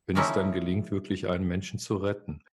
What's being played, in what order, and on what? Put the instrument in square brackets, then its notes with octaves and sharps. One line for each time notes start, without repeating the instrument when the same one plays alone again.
[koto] C#3 F3 A#3 C#4 D#4 E4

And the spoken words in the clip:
wenn es dann gelingt, wirklich einen Menschen zu retten.